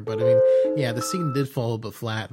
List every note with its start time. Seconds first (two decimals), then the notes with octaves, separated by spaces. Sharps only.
0.07 A4
0.21 C5
0.65 D#4
1.01 E6